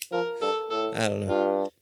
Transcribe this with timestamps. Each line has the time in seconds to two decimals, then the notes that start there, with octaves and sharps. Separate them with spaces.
0.12 F3 A#4
0.41 G2 A4
0.71 A2 A4
1.29 G2 F4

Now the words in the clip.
I don't know.